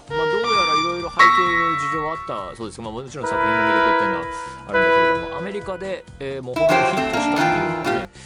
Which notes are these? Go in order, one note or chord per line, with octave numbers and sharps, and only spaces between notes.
A#4
D6
C#6 E6 A#6 B6
E4 A#4 B4
E4 B4
E4
F2 F3 F#3 G4 C5 G5
A3 C4
A#3 D4
D#3 E3 D4 F4 G5
B2 F4 G4